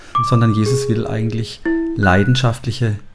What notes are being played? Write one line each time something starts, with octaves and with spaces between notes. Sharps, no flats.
D6
G#4
E4
F#6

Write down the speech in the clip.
Mhm. Sondern Jesus will eigentlich leidenschaftliche